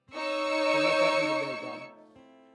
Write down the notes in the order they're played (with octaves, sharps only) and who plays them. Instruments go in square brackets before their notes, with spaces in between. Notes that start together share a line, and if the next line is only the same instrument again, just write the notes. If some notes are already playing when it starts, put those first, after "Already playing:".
[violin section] D#4 C#5 C#6 E6 C#7